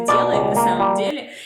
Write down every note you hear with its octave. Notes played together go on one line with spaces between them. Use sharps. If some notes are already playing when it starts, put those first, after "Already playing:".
Already playing: A#3
B2 D5
C#2
A#3
G3